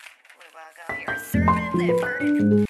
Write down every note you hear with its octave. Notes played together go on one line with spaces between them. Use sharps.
B6
G6
F1
C6
F3
B4
F#6
D4
G#2
G#3